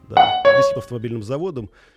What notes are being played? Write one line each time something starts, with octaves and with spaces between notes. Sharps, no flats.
F#5
C#5